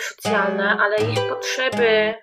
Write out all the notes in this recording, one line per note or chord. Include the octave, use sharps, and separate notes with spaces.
F#3 G#3
D#2 A2
G4 B4
E2 G#3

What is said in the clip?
socjalne, ale ich potrzeby